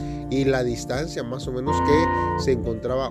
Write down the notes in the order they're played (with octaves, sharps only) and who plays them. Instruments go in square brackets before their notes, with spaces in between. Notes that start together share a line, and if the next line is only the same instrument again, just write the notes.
[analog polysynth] F2 [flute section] B4 A#5 C6